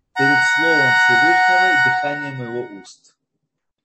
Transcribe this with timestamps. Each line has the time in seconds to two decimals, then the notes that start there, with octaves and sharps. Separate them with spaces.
0.16 F#5 A#5